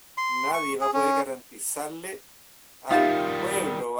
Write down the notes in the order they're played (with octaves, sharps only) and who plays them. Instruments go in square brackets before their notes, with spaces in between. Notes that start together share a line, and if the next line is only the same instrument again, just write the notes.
[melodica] C6
C#6
G#4
C#4
[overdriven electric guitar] D#3 G3 [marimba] D#4 G4 E5 [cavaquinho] F4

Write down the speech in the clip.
nadie va a poder garantizarle al pueblo,